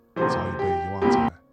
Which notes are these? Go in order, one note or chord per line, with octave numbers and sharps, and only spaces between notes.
D2 C3 E3 C5
G4
C2 A#2 G4